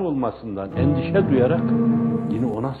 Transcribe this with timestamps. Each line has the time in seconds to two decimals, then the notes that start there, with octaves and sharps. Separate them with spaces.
0.68 F#2 E3
1.13 G#2 C3 D#3 E3 A3 A#3